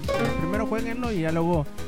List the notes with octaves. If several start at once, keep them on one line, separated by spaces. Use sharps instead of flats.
C#5
G4
A#3
C4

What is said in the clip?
eh, primero jueguenlo y ya luego